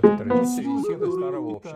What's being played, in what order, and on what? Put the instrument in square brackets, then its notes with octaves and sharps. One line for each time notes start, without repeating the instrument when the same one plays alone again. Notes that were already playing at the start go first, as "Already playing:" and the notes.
[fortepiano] G#3
[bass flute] A#3
[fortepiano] B3
[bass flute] B3
C#4
G#4
G#4
F4
F#4
D#4